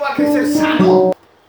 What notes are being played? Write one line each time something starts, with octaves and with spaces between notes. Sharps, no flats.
D4
D#4
F#3